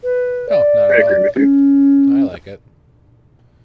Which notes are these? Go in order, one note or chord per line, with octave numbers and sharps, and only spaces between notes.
B4
D5
C#4